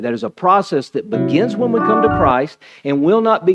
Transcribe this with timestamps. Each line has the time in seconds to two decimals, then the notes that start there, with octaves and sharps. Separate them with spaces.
1.13 C3 F#3 E4
1.77 D4 F#4
2.07 G#1 E2 F6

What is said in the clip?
That is a process that begins when we come to Christ and will not be